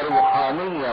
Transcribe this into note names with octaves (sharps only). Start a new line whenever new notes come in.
G5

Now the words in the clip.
روحانية